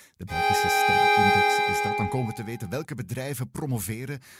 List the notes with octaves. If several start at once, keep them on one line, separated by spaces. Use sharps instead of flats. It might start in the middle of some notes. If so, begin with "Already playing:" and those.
G#4 G5